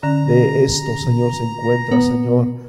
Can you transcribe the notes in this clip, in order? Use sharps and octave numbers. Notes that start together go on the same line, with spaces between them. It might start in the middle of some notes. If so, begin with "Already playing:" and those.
D3 C#4 A#5
B3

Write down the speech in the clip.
de esto, Señor, se encuentra, Señor,